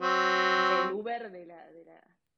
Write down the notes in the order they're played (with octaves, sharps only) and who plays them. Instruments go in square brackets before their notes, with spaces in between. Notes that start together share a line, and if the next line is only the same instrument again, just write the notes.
[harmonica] F#3 C4